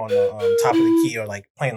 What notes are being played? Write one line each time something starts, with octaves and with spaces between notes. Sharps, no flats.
B4
A#4
E4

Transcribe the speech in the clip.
on the um, top of the key or like playing